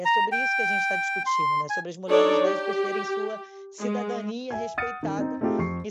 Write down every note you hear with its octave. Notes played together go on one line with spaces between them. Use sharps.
A#5
G5
C6
G#5
D4 D#4 A4 C#5 D5
G4
G#3
E5 G#5 G#6
F#5 D#6 F6 A6 C#7 D#7
D#3 C#4 A#4
C4 D#4
A3 C4 D#4 F4 G4 G#4
F2 C#6 C7